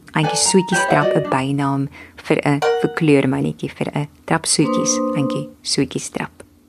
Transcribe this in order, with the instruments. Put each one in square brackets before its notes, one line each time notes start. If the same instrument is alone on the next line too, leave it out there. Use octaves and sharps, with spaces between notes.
[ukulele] A4 B4 D5 G#5
A#5
G4 B4 C#5 B5
C5 E5 F#5
F#4 D5 D#5
D4
[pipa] A#4 F#5
[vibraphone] A#3 D4 B4 C5 C6 D#6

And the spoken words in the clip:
Antjie Soetjie strap 'n bynaam vir 'n verkleurmannetjie vir 'n trapsoetjies, Antjie Soetjie strap.